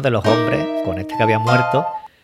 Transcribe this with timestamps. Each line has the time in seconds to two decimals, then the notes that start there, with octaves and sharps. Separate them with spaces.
0.24 D#4 A#4 E5 D6
1.11 A5
1.47 C5 D#5 F5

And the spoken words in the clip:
de los hombres, con este que había muerto,